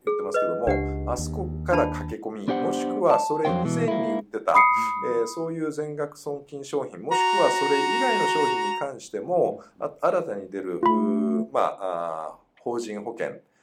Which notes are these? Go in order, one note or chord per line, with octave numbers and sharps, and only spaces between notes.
G#4
B4 D#5
C#2 D4 G4 F#5
D#2
D4 A5 B5
B3 D4 G4 C5 F#5
A5
F2 F#3 A3 C5 F5 G5
B2 E3
A#3 E4
B5 D#6 C7 C#7
F#4 A#5
A3 F4 B5